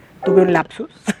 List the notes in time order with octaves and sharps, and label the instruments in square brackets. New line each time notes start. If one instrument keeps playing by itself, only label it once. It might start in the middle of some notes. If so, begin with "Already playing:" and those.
[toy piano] D#4 G4 C5 D#5 G5